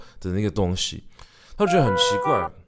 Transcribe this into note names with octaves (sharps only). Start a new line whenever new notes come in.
F5
B4
G4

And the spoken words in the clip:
的那个东西，他就觉得很奇怪。